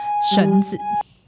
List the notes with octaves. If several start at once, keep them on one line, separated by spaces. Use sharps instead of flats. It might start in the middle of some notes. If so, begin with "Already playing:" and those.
Already playing: G#5
G3
G#5